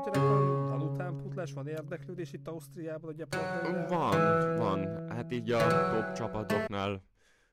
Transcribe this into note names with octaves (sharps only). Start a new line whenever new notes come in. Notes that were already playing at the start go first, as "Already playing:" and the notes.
Already playing: C#4
C#3
F#3
E3
E3
F#3
A3